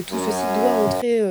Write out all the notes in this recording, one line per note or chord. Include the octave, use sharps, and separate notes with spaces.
F#2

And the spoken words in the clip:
tout ceci doit entrer